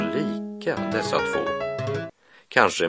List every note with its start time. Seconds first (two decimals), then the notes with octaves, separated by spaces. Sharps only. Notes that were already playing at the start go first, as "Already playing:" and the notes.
Already playing: G#3 E4
0.77 G3 E4
0.91 E3
0.99 G#4
1.05 C#3
1.19 A#4
1.33 C#5
1.46 C#5
1.60 E5
1.79 C3
1.87 C#3
1.94 E3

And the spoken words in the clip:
lika dessa två. Kanske